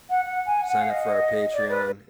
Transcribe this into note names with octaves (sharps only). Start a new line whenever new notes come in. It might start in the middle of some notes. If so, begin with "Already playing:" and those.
F#5
F#5
G#5
F#5
F5
D#5
D5
B4